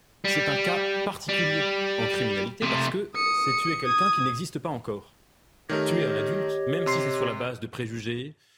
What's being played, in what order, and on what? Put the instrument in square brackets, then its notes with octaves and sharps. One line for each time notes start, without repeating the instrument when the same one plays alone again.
[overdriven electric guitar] G3
G3
C3 A3
[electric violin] D#6 C#7
D#6 G#6
[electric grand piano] D#3 A3 A#4 [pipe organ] G4 C#5 D#5
[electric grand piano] C3 C6 C7